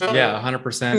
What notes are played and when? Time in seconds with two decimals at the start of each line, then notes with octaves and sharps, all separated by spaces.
0.01 F#3
0.07 A3
0.13 D#3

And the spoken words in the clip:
Yeah, hundred percent.